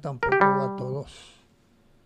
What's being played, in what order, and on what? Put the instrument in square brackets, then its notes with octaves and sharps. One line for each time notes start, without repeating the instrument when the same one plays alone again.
[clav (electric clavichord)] A#4
G4
G3